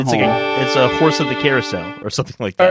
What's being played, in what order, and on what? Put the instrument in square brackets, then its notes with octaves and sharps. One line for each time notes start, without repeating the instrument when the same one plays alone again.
[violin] D4 [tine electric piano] G4 [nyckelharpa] A4 [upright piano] D5 G5 G#5